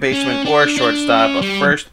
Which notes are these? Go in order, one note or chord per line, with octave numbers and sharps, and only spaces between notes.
C#4
D4
D4
C#4
G3